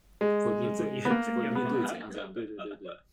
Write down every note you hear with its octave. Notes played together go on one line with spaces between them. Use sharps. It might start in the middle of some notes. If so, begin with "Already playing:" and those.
G#3
B3
A#3
B3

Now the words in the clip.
会面对会面对怎样怎样，对对对对。